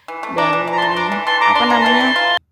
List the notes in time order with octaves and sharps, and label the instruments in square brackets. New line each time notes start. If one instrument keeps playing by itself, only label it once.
[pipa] E3
A3
[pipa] D4 [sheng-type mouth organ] A#5 D6
[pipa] E3
[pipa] E3 [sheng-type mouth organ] A#5
[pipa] A3 [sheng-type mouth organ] A5 C6
[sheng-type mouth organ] C6
[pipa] D4 [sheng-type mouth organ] A#5 D6
[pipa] E3
[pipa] E3 [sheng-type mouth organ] A5 C6
[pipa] A3 [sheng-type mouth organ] A#5 D6
[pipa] D4 [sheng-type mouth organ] C6
[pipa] E3 [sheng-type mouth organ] A#5
[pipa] E3 [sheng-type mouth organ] A5 C6
[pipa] A3
F4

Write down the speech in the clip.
dan apa namanya